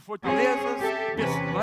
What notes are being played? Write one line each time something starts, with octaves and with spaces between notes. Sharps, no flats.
C4 C#4 G#4 C#5
G4 A4 E5
E2 C3 C#4 B4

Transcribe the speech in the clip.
fortalezas, não